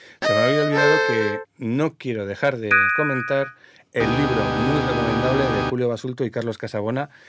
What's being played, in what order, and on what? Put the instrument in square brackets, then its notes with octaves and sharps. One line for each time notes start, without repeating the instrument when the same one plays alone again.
[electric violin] D#5
A4 C5
[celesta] D#6 F#6 G#6 A#6 D7 D#7
[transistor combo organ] D2 B2 D#4 G4 G#5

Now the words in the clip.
se me había olvidado que no quiero dejar de comentar el libro muy recomendable de Julio Basulto y Carlos Casabona,